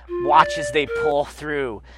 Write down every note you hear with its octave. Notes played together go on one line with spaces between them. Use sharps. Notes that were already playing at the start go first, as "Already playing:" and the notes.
F4
D5
A#4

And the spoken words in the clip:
Watch as they pull through.